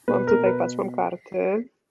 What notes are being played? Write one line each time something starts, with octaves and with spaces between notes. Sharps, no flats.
B2 B4
A#4
B2
B4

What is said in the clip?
Mam tutaj, patrz, mam karty.